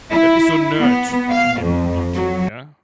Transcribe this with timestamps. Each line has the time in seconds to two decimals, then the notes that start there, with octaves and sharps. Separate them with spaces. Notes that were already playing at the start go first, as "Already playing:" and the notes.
0.11 E4
0.79 B3
1.31 F5
1.62 F2
2.14 F#3